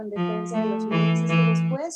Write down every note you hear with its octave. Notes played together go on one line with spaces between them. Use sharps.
F3
A3
E3
E3